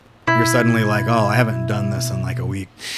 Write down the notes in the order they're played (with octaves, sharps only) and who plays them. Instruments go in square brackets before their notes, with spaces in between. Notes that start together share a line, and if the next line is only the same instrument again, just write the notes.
[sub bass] B2 [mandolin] E4